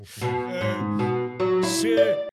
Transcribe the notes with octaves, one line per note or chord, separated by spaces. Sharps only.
B2
G#2
B2
F#3
E4
D5